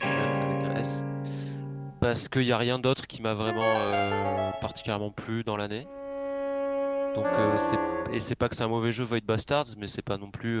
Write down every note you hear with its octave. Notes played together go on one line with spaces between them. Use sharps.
C#3 G3 A#3 G4 C5 C#5
F4
C#5
G5
F5
A4
C#4
E5
C#4
E2 F3 D4 C#5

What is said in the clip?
même, avec un S. Parce qu'il n'y a rien d'autre qui m'a vraiment euh, particulièrement plu dans l'année. Donc, euh, c'est et c'est pas que c'est un mauvais jeu Void Bastards, mais c'est pas non plus,